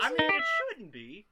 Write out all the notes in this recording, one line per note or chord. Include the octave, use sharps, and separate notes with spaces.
D#4
G4
E5